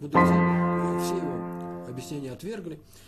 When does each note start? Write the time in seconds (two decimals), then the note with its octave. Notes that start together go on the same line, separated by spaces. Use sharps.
0.14 F2 F3 C6 B6